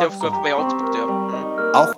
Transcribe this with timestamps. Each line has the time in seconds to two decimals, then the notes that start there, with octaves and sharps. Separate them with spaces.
0.08 G3
0.21 A#5
0.33 G4 A#5
0.58 C4 C#6
0.82 A#4
1.08 G3
1.33 D#4
1.58 A#3 F6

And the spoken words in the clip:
der aufgehört sein. bei Augsburg, der. Hm? auch